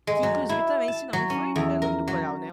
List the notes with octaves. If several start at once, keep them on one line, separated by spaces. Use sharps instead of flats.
G#3
F#3
E4
A5
F#3
C#4
E2
A#4
F#3